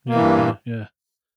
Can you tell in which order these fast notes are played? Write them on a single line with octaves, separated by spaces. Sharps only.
A#3 E3 G2